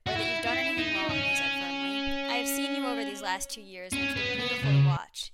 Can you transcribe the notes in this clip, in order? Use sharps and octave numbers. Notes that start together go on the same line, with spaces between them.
F#4
E4
E4
D#4
C#4
C#4
B3
B3
C#3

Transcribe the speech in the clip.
or that you've done anything wrong, he said firmly. I have seen you over these last two years, and it's been beautiful to watch.